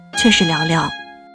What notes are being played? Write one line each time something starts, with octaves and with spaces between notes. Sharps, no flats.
G#5